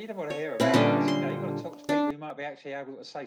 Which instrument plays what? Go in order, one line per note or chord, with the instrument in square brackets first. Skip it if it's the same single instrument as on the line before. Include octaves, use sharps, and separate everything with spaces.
[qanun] C#5
[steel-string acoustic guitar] B2 C4 E4 [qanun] B4
[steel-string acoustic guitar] A#2 D3 G3 [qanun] C#4 D4 D#5
[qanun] C6
D4